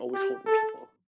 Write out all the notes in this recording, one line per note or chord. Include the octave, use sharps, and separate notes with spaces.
G4
A4